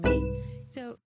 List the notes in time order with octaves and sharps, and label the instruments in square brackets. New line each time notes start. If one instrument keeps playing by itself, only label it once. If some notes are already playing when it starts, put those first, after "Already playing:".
[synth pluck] C2 G#2 B4 E7